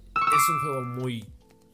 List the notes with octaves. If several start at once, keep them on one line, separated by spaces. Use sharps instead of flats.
E6
C#6
E6
D6
C7